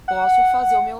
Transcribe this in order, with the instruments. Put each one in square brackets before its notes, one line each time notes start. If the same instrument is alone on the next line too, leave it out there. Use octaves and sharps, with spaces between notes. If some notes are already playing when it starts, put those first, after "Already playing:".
[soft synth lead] F#5